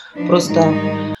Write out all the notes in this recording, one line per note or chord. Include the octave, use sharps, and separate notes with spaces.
F3 D4 D#4 B4
G#2 D#3 F3 G3 G#3 D#4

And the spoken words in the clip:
просто